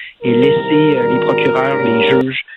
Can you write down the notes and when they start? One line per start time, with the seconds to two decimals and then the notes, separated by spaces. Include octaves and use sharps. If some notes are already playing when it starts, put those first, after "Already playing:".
0.21 C2 C3 D#3 G3 A#4
0.95 G#1 G2 D#3 G3 A#4
1.69 G#2 G3 A#3 C#4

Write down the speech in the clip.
et laisser euh, les procureurs, les juges,